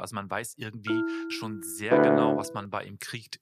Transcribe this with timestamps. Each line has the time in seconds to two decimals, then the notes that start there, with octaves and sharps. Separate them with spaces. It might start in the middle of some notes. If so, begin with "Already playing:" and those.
0.87 E4 F6
1.91 D2 E4 B4 E5